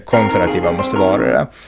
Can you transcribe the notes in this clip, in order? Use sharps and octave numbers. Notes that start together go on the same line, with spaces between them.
C4 A#4
D#3 A#4
C3 G#4
G3 G#4
C4 C5
D#3 A#4
C3